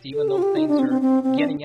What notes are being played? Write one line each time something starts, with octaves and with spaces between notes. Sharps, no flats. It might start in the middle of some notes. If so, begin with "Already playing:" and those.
A4
G4
F4
G4
D#4
D4
C4
C4
C4
C4
D4